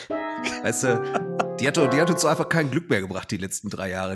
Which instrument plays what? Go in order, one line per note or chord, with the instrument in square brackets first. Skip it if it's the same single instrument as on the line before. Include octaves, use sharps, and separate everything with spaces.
[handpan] D#4 G#4 D#5 E5
B3
C#3 G4
F3
G#4
C#4 F4 F#4 A4 C5 E5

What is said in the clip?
weißt du, die hat, die hat uns so einfach kein Glück mehr gebracht die letzten drei Jahre